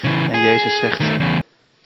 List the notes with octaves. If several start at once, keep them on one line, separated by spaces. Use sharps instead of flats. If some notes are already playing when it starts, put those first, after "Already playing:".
C#3 E3
G#4
D#3 A3
E2 C#3